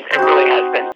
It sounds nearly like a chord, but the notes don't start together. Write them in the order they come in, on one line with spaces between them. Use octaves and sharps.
C5 C4 F#4 D#4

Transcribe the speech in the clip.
It really has been.